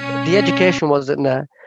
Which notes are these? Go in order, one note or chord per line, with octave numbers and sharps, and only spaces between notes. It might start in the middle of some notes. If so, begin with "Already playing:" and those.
Already playing: B2 G#3 C#4
C#4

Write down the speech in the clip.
the education wasn't there,